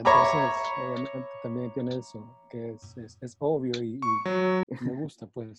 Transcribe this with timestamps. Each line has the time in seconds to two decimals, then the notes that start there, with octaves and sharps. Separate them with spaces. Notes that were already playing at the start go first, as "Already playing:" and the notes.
0.05 C#5 E5 A#5 B5 D6
4.02 C#6
4.25 F#3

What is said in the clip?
Entonces, obviamente también tiene eso, que es, es, obvio y, me gusta, pues.